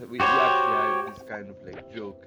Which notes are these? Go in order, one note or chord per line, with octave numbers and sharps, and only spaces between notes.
F#4 G4 C5 C#5